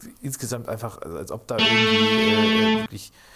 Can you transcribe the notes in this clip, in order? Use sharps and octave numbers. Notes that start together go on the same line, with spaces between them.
A3